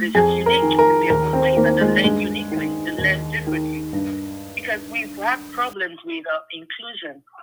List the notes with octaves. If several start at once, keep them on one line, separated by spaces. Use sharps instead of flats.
F2 G#4
A#4
D#3
A#4
D#2 A#4
C4
D#3 A#3
G#3
G2 G#3
D#3
D#2
D#3
G2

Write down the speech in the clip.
They're just unique in their own ways, and they learn uniquely. They learn differently because we've had problems with uh, inclusion